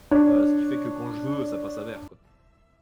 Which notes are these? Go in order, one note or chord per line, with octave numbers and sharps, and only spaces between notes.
D4 C#5